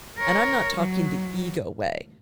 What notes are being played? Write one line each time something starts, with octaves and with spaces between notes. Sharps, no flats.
A#4 C#5
F#3